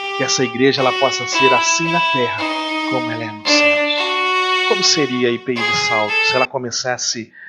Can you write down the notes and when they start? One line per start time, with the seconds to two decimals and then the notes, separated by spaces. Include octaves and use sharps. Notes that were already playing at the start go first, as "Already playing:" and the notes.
Already playing: G4
0.77 F#4
1.31 E4
1.84 E4
2.38 D#4
3.44 D4
3.97 F#4
5.55 G#4
6.08 A4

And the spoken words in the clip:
que essa igreja ela possa ser assim na terra como ela é nos céus. Como seria a IPI de Salto se ela começasse